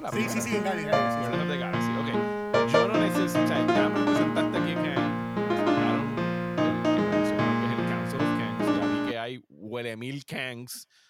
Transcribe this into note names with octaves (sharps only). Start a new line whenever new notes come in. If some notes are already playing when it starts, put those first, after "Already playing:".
A#2
G#3
A#2 D5 F5
F3
A#2
G#3
A#2 A#4 D5
A#4 D5
F3 D#4
D4
A#2 D#4
D#4
F4
G#3 D#4
D4
D4
A#2 D#4
D#4
F3 D4
D#4
A#2 D4 F4
G#3
F4
D#4
D4 F4
A#2
F3
A#2 D#4
D#4
G#3
D#4
A#2
F3
A#2 D4
G#3 D#4
D4
D4